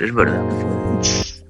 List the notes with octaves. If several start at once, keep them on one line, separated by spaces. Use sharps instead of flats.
F#2 A#2 F#3 A#3 D#4 G#4 C5
F#2 A#2